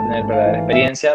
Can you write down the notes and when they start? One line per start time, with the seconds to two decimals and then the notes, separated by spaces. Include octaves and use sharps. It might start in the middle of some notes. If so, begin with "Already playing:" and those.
Already playing: G#1 G#2 E3 A3 A5
0.19 G#2
0.32 F5
0.45 E3
0.73 B2 E5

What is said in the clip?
a tener verdadera experiencia,